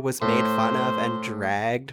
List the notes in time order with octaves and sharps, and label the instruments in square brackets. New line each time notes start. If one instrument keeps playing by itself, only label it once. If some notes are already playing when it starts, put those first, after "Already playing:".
[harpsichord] A2 [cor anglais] C5